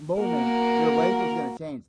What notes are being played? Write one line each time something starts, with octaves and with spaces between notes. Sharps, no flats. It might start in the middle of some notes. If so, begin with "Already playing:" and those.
A#3 F#4 A#4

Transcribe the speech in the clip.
moment your life was going to change.